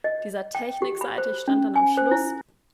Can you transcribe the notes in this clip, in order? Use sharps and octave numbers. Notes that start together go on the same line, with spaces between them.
D#5
G5
G4
B5
C5
C#4
G#5
C5
E4